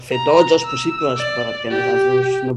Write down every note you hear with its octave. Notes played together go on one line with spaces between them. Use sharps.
A#5
E6
D5
G4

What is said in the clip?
fer tots els possibles perquè nosaltres no